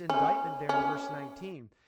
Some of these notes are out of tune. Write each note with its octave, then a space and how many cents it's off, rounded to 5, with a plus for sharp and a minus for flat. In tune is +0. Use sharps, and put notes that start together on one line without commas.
C#4 -10
C#4 +15